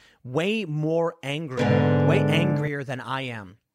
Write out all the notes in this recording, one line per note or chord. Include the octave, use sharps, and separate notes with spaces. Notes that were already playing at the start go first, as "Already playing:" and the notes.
G#2 D3 B3